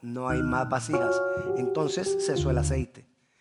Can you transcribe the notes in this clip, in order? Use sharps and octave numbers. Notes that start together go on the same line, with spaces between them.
D2 D#3 D#4 F6 F#6
A#2
F4 F#4 C#5 G#5 C#6 F6
F#4 G4
G4
D#2 D3 F4